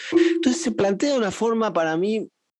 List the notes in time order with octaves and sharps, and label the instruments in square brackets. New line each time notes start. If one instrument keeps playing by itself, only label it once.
[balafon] E4 F4